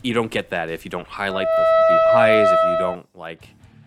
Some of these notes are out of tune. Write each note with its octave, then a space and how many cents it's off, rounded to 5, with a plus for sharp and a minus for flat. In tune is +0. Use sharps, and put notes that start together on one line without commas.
E5 -25